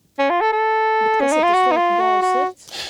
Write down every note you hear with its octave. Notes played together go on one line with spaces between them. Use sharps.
C#4
F4
A4
A4
C#4
D#4
F4
F#4
D#4
F4
F#4
F#4